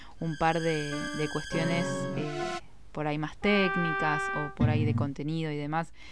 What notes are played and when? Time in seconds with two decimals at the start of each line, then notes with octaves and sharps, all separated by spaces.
0.16 G6 G#6
0.92 D4
1.52 C2 C#3 F#3 C#5
2.09 F4 E5 F#5
3.45 G4
4.61 G#2 B2 A#3